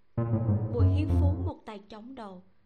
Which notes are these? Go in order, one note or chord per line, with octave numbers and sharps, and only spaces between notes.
A#2
A2
G#2
F#2
F2